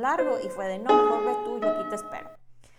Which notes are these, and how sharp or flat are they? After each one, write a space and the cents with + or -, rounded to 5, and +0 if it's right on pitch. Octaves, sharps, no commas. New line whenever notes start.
C5 -15
G#4 +20
E5 -45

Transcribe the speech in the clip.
largo y fue de no, mejor ve tú, yo aquí te espero.